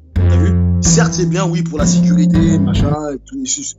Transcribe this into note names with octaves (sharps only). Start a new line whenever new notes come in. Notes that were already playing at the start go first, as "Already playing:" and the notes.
F2
E3
F3 G#3
G2 E3
D3 D#3